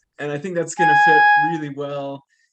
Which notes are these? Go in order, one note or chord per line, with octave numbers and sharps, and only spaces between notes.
G#5